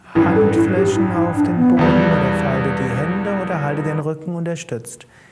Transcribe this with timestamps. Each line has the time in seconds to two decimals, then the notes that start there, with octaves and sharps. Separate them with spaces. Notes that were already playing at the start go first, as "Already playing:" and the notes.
0.15 A1 G2 E3 E4
0.36 A4
0.56 E4
0.76 G4
0.96 E4
1.17 E4
1.37 D4
1.56 B3
1.77 E1 E2 E3 G3